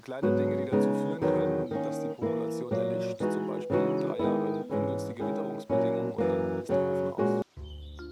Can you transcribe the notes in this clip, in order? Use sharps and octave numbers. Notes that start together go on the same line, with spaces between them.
G#2 F#3 B3 F#4
C#3 G#3 B3 D#4
E2 D#3 F#3 B3 D#4
D#3 A#3 C#4
E3 A#3 E4
A#2 F#3 A#3
E3 G#3 D#4 F#4
C#3 E3 G#3 D#4 F#4
D#3 G#3 B3 E4
G#2 E3 G#3 C#4 E4
D#3 G#3 C#4 E4
A#2 F#3 A#3 C#4 E4
F#2 E3 A#3
F#2 C#3 F#3 C#4
A#2 G#3 C#4 F#4